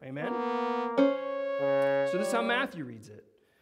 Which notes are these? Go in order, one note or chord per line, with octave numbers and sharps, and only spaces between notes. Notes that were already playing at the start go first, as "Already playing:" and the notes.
A#3 B3
C#4 C5 C#5
C#3
G3